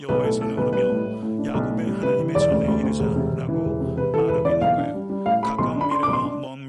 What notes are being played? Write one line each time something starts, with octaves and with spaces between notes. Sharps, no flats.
B1 B4
A2 A4
A2 A4
B1 B4
G3 B4
A2
A2
A2
D4
B1
A2
G3
C3 B4
E3
E1 D5
D2
D2
D2
E1
C3
E1
E3
E1
C3
C3 B4
E3 A4
E1 B4
E3 D5
B1 F5
D4
G3
G3
A2 F5
A2 B5
B1 C6
D4
B5
D4 C6
D6
B1
C6
D4